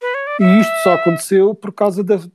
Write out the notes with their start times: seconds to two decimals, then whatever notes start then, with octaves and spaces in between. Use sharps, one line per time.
0.02 B4
0.14 C#5
0.27 D5
0.40 E5